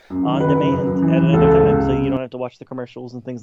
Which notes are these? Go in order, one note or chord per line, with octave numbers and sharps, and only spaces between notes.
F#2
D#3
F#2 B4
C#3
F#2
F#2
E3
E3
C#2 A4
C#3
C#2
C#3